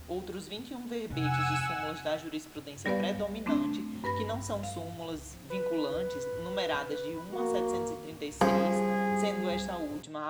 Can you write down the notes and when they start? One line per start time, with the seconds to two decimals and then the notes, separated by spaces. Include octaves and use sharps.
1.10 F2 C3 F#5 G#5 E6
2.86 G3 B3 G4 B4 D5 F5
3.46 A3 C4 D4
4.04 G2 B4 B5 A#6
4.63 F5
5.50 B4
7.32 A#3 F#4
8.41 C#3 F3 G3 G#4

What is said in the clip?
outros 21 verbetes de súmulas da jurisprudência predominante, que não são súmulas vinculantes, numeradas de 1 a 736, sendo esta última